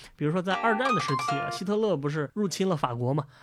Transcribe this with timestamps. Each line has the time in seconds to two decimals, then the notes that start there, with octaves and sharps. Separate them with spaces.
0.51 A#3 D4 G4
0.85 D6
0.89 D#6
1.00 D6
1.08 C6
1.19 D6
1.28 A#3 F4 F6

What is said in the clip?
比如说在二战的时期啊，希特勒不是入侵了法国嘛？